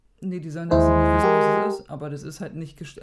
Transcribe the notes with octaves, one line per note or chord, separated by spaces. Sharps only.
D#2 G#3 E4 C5
G4 A#4